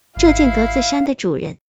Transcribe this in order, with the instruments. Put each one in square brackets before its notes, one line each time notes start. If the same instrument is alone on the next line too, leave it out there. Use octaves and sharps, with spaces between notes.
[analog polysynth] G#1 C7 [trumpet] E4 [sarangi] F5